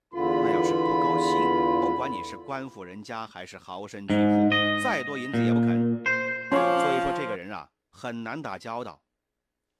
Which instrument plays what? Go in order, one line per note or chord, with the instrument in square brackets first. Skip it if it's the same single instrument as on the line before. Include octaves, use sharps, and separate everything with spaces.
[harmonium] E2 D3 F4 [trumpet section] B5
[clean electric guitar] G#2
D#5
A#2
C5
[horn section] F3 [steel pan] C#4 C#5 [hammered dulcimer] C5 D6